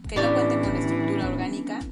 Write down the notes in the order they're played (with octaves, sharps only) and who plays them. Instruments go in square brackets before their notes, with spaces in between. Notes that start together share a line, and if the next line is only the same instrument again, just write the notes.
[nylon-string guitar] A2 [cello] E3 [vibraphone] B3 C#4 D4 [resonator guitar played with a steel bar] F#4 G4 D5